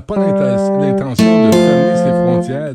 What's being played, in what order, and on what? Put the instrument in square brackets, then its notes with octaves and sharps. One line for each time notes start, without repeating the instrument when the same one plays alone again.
[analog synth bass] G3
[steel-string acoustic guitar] A3 E4 A4
[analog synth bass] F3 [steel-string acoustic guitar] F4